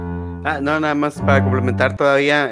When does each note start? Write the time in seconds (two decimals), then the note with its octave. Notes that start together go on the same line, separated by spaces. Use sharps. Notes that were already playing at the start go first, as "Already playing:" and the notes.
Already playing: F2
1.16 G2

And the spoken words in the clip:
Ah, no, nada más para complementar todavía.